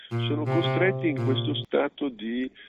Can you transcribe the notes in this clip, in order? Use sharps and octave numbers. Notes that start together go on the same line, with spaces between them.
A#2
C3
A#2